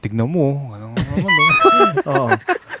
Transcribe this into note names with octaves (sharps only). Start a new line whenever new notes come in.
B5
C#6
D#6
E5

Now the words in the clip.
tignan mo. Ano naman, oh. Oo.